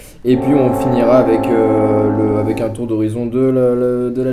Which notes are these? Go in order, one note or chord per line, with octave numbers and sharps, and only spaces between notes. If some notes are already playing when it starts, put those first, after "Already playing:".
A3 C4 C#4 F#4 G4 A4